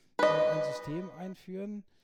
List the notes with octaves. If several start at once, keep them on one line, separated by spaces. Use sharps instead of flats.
B4 D#5